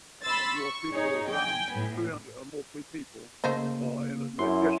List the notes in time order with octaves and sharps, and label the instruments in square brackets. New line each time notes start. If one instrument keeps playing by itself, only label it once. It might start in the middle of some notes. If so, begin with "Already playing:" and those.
[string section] B5 C6 E6 A6
C#6
D#4 G#4 C#5
G5 G#5
A2 B3
[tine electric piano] C#3 A#3 [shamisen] A3 C5 D#5
[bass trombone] F#2 [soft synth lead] E4 [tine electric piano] C6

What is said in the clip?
uh, more people, around 300 or more people uh, in, in just